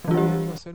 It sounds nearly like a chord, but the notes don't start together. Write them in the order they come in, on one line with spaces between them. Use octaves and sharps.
F#3 E3 F4 G3 G4